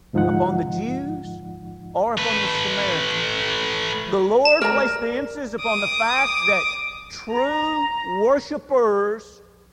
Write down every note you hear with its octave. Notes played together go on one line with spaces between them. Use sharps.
D2 G#2 F3 D#4 F4 F#5
A3 B4
E7
A#4 D5 A#5
D6 D#6
A#5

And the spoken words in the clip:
upon the Jews or upon the Samaritans. The Lord placed the emphasis upon the fact that true worshipers